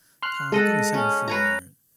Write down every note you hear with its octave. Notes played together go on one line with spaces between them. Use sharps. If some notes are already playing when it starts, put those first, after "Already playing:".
C6 F6 F#6
G#3 A4 D#5 F#5
C#4
B4 C#5 A#5